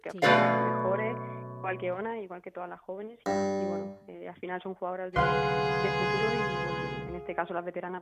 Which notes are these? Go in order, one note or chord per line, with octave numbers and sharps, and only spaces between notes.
F#2 B2 A3 B4 D5 F5
G2
C2 D3 F#3 G#4 B4 F5 F#5 C6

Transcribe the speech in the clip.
que aprenda, que mejore, igual que Ona, igual que todas las jóvenes y, bueno, eh, al final son jugadoras de, de futuro y en este caso las veteranas